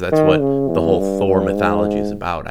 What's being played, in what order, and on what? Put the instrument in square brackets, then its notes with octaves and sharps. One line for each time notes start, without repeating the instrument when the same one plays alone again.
[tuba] D#3
C#3
E2
G2
G2
G#2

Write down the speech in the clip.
That's what the whole Thor mythology is about.